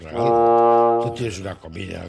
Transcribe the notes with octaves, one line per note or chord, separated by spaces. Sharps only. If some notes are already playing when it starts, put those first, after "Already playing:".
A#2